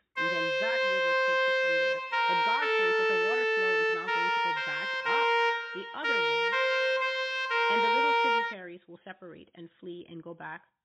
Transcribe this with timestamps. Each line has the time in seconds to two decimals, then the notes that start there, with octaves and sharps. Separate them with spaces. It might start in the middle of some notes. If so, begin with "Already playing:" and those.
0.16 C5
2.12 A#4
2.61 A4
4.07 A#4
4.56 C5
5.05 A#4
6.03 A#4
6.52 C5
7.01 C5
7.50 A#4